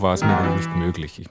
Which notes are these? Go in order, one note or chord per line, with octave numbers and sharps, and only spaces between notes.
G3
D#3
G#2
G2
E3